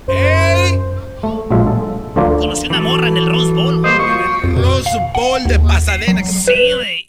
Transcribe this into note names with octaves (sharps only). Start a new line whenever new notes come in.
F#2 C5
A3
A#1 F#3 G#3 F4 E5
A4
D2 D3 F3 F4 A#4 D5
E3 F#3 A4
G3 A#3 C5 D#5
F4 F#4 C#6
F2
B2
F5
F#5
D#2
C7
F#3
B4